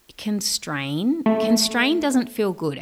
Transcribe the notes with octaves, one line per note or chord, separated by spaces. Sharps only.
A3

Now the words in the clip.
constrain, constrain doesn't feel good.